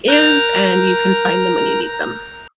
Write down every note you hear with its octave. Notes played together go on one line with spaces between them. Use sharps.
A#4 A#5 F#6 G6 F7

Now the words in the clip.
is and you can find them when you need them.